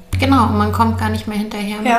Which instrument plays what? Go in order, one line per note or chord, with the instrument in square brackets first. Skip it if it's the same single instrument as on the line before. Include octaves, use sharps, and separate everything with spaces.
[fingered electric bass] F#2 A3